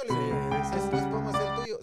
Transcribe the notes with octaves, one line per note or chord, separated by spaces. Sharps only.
B2 B5
C#2
C#2 G5
G3
C#3 F#5
C#2
C#2 D5